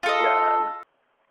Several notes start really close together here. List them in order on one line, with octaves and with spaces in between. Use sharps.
F4 A4 D#5